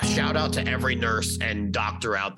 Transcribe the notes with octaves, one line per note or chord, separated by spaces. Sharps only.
F2 B2 G#3